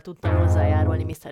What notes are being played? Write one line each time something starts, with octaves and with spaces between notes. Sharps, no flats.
F2 G#2